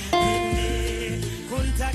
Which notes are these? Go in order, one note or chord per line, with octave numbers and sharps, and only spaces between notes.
F4